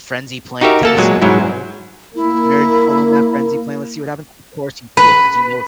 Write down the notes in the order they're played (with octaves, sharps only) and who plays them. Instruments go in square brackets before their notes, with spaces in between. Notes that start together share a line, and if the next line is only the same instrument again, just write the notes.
[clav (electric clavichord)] D#4 F#4 G4 A#4 E5
A#3 A4 A5
A#2 F#3 G#3
G#2 F#3 E4
[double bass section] A#3 [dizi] E4
[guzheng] B4